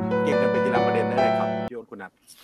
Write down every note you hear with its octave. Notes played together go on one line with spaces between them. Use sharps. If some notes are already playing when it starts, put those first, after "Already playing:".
Already playing: A2 F#3
B4
B4 D5
B4
A2 F#3 D5 F#5
E5 G5